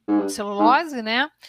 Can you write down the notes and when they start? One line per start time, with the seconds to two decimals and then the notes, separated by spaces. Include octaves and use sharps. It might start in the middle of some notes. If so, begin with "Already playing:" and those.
0.08 G#2
0.19 G2
0.59 G#2